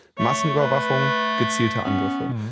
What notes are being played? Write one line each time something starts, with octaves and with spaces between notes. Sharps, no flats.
A3 C#5
A3 B4
B3 C#4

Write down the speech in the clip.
Massenüberwachung, gezielte Angriffe.